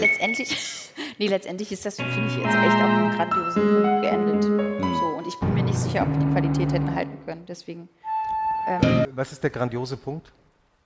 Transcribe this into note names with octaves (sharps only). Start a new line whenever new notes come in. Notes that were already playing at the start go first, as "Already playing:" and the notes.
C#7
B2 C#4
A#2 G#3 E5 G5 A#5 C6
E6
G#3
F#5
G#3
G#3
C#5
B5
G1 F2 B2 D#3
C2 D3 C#4
A5
A1 B2 C4 D#5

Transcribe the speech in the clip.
letztendlich, nee, letztendlich ist das finde ich jetzt echt auch an einem grandiosen Punkt geendet. Hm. So und ich bin mir nicht sicher, ob wir die Qualität hätten halten können. Deswegen. Ähm, äh, Was ist der grandiose Punkt?